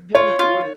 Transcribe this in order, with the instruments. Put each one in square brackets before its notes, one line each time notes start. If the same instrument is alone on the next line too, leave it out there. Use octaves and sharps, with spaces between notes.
[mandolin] F4 [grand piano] C#5
[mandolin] F4